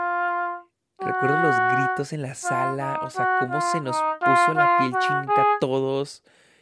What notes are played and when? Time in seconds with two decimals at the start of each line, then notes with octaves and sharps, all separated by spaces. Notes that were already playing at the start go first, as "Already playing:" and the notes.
Already playing: F4
1.02 F#4
2.45 F4
2.80 D#4
3.16 F#4
3.51 F4
3.86 D#4
4.22 F4
4.57 F4
4.93 F#4
5.29 G#4